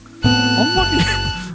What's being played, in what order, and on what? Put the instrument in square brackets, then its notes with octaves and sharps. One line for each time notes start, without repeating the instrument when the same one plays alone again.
[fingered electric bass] A2 B3 C4 [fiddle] A5 F#6
[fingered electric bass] F#1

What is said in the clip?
あんまりね、